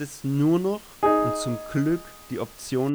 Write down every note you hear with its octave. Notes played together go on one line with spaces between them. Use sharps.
D#4 G#4